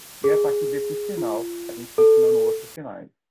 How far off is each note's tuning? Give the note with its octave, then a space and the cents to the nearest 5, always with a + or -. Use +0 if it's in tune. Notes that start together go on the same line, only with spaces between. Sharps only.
G#4 -5
F4 -25
A4 +5